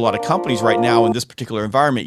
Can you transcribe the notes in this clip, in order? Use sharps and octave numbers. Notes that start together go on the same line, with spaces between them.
A#3
D4
F3
F3
A#3
D4
F3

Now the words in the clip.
lot of companies right now in this particular environment.